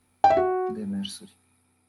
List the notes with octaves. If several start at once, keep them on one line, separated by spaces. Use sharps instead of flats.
G5
E5
F#4